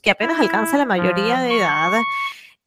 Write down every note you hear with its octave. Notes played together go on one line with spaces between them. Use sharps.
E4
F3
C#6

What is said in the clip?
que apenas alcanza la mayoría de edad